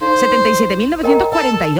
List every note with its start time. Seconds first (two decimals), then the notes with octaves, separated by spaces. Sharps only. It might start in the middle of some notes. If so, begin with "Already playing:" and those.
Already playing: D#4 A4 C5 D5 F5 C6
1.03 A#4 D#5 G5 A#5
1.32 A4